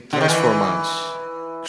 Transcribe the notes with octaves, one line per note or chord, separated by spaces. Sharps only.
D3
D#3
E3